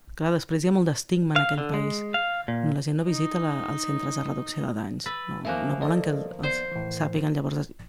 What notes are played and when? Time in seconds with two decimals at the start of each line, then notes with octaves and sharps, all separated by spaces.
1.36 F5
1.58 D3
1.74 G#3
2.14 F5
2.48 A#2
3.05 D#4 D#5
5.06 B4 B5 E6 A6
5.45 D#3 F3 A#3 E5 G#5 F#6
5.81 A4 D5 D#5
6.43 B3 C5 D5 C7
6.72 A2 E3